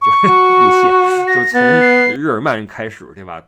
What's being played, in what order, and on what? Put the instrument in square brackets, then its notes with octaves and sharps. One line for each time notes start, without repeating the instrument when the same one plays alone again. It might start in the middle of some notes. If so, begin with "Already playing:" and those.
[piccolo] C#6
[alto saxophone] F#4
[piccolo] A#6
[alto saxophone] B3 [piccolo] A6
[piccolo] C7